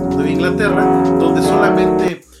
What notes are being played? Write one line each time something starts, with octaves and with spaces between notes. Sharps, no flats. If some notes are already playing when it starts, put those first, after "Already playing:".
Already playing: E2 C#3 F#3
E2 C#3 F#3
D#3 F#3 A3 D4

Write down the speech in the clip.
Nueva Inglaterra, donde solamente